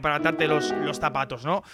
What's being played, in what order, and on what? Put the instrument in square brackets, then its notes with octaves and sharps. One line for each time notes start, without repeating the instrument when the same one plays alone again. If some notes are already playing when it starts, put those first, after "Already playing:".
[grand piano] D#3 E4
B3 G4
F#4
G#3
G4